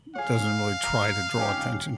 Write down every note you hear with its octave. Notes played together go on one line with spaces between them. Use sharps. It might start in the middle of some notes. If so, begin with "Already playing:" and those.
G#4 C#5 F5
A#5
C#4 D#4 G4